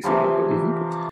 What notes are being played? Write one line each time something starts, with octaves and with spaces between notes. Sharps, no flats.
C3 E3 F3 G3